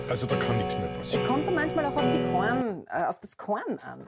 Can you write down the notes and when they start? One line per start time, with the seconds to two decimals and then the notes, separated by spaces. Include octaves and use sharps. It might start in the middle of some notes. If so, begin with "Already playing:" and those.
Already playing: C#2 B2 F#3
0.30 C#2 B2 F#3 C#5
1.15 C#2 B2 F#3
1.98 E2 B2 F#3 B4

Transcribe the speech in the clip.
Also da kann nichts mehr Es passieren. kommt dann manchmal auch auf die Korn, äh, auf das Korn an.